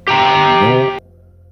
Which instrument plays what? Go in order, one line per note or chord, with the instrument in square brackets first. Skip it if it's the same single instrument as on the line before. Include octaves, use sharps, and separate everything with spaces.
[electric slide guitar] G4 G5 A#5